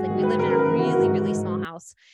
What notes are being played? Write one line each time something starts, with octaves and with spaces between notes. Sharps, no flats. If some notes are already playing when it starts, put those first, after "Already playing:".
Already playing: G#2 F#3 F#4 G#4
D#3
B4
C#3 A#4
A#4
B4
E3
F#4
G#2 F#4
G#2